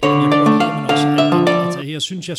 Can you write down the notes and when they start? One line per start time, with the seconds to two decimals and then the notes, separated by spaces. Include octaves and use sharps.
0.03 D3 C#5
0.32 D5
0.46 A3
0.60 F5
0.89 D3 F5
1.18 E5
1.32 F3
1.47 D5